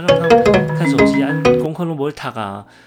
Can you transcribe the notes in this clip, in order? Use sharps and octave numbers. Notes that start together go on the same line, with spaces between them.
C#4 B4
B4
A#3
B4
G#3
D#3 F#3
D#3
C#4
G#3 C#4
C#4
D#3
B3 F#4